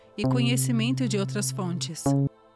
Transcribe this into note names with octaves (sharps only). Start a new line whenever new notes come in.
C3
C#3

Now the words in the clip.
e conhecimento de outras fontes.